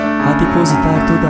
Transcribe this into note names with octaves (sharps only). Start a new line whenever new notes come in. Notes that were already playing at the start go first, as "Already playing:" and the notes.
Already playing: A3 D4
C#3
F#3
F#2
A3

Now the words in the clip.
a depositar toda